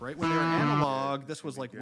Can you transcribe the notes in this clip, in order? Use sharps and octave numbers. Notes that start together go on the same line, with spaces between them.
E3
D3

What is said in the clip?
Right when they were analog, this was like good.